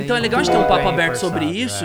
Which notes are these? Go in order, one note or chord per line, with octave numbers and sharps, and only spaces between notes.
D#2
G#4 B4 D#5 F5 F#5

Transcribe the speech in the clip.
Então em é legal a gente ter um tudo papo é aberto sobre isso.